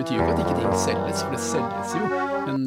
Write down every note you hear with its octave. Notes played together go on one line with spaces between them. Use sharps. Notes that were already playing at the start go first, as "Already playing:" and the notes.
Already playing: E3
G3
E2
E3
F2
A#3
G2
F#2 E3
G3
E3
A#3
G3
A#3
F#4
C#4
G3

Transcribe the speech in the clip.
betyr jo ikke at ikke ting selges, for det selges jo. Men,